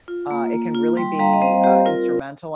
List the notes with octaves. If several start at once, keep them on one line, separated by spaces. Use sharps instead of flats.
F4
A#3
A#3
F4
G3 G5 C6
G3 F5 A#5
D#5
C4 C5 F5
C4 G4 C5
F4 A#4